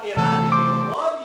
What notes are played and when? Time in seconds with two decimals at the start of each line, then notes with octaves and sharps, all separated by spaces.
0.17 C3 E3 A3 A4
0.52 C5 D6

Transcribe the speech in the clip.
gerade bevor